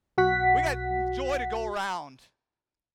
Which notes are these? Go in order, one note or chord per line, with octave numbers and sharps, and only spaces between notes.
B1 F#4 F#5 B6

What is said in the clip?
We got joy to go around.